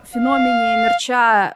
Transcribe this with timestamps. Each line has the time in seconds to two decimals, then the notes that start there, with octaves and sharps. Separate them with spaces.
0.15 F5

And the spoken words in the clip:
феномене мерча